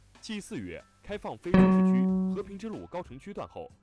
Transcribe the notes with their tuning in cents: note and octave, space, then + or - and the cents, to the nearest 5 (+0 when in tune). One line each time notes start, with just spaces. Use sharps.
F#3 +20